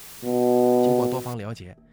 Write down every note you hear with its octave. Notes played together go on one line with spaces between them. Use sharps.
B2